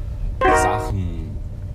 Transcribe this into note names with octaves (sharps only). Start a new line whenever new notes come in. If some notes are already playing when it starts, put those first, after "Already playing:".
D#4 F#4 A#4 C5